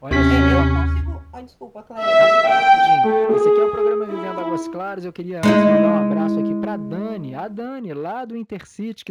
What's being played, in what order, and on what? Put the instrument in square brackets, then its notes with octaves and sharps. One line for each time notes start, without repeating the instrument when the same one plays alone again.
[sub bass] D#2 [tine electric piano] C3 B6 [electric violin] C#4
[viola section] E5
G5
A3
G#4
E4
[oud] G#3 D#4 E4